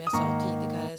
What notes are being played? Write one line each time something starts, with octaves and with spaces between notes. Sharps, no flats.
D#6
G#2 D#3 A#3 A#5 C#6